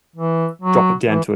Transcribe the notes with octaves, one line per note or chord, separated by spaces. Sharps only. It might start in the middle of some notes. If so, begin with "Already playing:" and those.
E3
F#3
E3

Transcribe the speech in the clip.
drop it down to